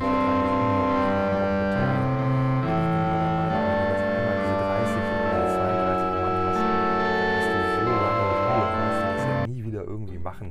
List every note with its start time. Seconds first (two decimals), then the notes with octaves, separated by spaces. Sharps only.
0.01 G2 C4
0.45 C4
0.89 G3
1.32 G3
1.75 A2 C3
2.19 C3
2.63 A2 E3
3.07 E3
3.50 G2 A3
3.94 A3
4.37 D4
4.81 A3
5.25 F#2 E4
5.69 E4
6.13 F#2 E4
6.56 A3
7.00 A4
7.43 E4
7.87 G2 C5
8.16 G2
8.30 E4
8.45 A2
8.74 G2 A3
9.04 G2
9.18 C3